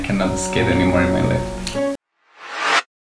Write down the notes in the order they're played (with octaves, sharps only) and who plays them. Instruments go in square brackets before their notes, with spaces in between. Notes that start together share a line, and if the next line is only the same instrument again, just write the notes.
[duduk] F#3
[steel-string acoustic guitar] A#2
[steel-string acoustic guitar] C#4 [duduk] C#5